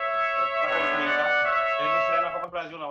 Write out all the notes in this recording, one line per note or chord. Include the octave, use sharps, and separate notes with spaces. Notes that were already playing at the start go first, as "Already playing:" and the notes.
Already playing: C#5 E5
G#3 B3 D4 C#5 E5
D5 F#5
C#5 E5